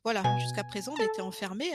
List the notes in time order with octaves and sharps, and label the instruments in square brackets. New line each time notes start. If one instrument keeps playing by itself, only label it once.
[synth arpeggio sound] B2 [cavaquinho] G#5
[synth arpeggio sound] A4 A5